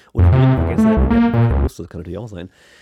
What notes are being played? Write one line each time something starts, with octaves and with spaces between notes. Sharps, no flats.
F2
C3
E2
A3
C2
A#3
A#2
C#2